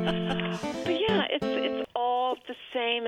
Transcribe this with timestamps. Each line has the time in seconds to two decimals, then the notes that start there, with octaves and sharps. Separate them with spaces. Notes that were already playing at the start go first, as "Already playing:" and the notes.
Already playing: F3 A3
0.63 B3 D4
0.74 C4 E4
0.85 C4 E4
1.09 G3 B3
1.42 A3 C4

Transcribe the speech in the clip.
but yeah, it's it's all the same.